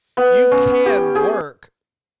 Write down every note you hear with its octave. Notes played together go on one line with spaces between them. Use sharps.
B3
C#4
G4
G#4